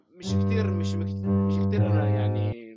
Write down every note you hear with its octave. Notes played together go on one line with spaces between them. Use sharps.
G2
G2
G#2